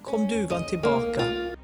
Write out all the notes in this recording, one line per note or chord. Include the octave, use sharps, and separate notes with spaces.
C#4
D#5
A#3
F4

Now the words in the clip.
kom duvan tillbaka